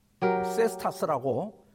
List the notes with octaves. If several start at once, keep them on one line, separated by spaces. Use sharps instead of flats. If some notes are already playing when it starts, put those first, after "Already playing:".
F#3 G4 A#4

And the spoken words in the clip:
세스타스라고